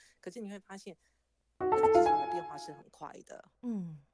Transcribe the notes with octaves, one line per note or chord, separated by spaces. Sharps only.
F#4
A4
A4
F4
G#5